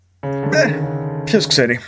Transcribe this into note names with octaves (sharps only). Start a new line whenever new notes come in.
C#3
D3
D#3
C#3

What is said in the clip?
Ε, Ποιος ξέρει.